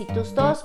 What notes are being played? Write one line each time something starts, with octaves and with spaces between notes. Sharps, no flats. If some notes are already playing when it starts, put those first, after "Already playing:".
Already playing: A#4
G2
D3 G#3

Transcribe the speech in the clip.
y tus todos